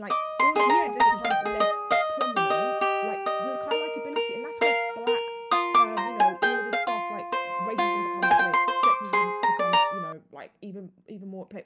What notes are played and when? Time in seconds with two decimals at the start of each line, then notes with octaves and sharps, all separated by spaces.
0.10 D#5 D6
0.40 C6
0.56 G#4 C6
0.70 A#5
1.00 D#5 A#5
1.24 F5
1.30 G5
1.45 G#4
1.60 D#5
1.91 D#5 F5
2.21 D#5
2.36 G4
2.50 D#5
2.81 G4
3.26 D#5
3.71 A#4
4.16 A#4
4.61 A#4 F5
5.07 A#4
5.51 F4 D#6
5.75 D6
5.97 C5 A#5
6.20 G#5
6.42 G#4 G5
6.73 F5
6.87 F4
7.32 C5
7.78 F4
8.22 C5 G5
8.31 G#5
8.39 G5
8.53 C6
8.68 C5
8.83 D6
9.13 G#4 C6
9.43 A#5
9.59 D5
9.73 A#5